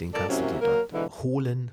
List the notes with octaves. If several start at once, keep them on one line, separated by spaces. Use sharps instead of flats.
F2 A4 A#4 D5
F#2 C3 A#3 C#4 E4
F#3 A#3 A#4
G#2 B2 D3 E3